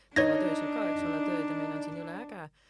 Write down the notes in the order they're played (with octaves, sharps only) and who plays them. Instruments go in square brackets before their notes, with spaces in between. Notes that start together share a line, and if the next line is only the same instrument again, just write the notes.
[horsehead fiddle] D4 [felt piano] D#4 D#5 [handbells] C#5 G#6 A#6